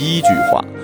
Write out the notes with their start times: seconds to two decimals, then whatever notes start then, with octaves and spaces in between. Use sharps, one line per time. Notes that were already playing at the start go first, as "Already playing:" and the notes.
0.24 F5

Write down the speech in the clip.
一句话